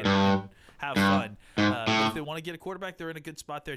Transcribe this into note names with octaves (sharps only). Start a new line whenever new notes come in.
G2
G2
G#2
A2